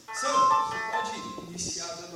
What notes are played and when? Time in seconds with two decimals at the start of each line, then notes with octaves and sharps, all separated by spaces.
0.08 A3
0.16 E6
0.25 D6
0.29 C4 C6 E6
0.50 A4 A5 D6
0.71 A3
0.92 C4 A5